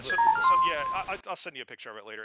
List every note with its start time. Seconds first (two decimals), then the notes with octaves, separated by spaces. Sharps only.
0.10 G#6
0.18 A#5
0.27 A5
0.35 F6
0.44 C6